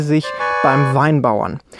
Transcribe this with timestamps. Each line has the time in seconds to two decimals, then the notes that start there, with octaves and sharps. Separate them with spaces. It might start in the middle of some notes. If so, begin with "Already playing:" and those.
0.23 C5 D5
0.39 B4 D5 G#5 C#6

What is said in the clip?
sich beim Weinbauern.